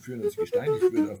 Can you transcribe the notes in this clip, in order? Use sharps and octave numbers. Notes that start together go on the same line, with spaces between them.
G#4
A4
B4
A4
F#4
D#4